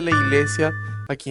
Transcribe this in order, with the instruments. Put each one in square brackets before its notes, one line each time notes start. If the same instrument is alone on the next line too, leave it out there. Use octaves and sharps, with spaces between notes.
[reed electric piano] G#2 D6 F#6 A6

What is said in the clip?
la iglesia aquí